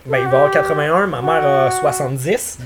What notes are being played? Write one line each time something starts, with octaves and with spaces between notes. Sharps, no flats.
A4
G4
F#4
G4
F#4